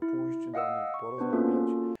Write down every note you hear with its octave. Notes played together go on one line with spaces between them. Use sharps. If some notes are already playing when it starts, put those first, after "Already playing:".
E4
D#5 F5 F#5 D#6 E6
C#6
B3 D4 B4 C5
A#3 C#4 F4 F#4 A4